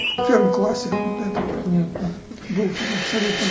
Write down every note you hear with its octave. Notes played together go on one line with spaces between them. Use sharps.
B3
G#3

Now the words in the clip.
первом классе. До этого Понятно. Был абсолютно...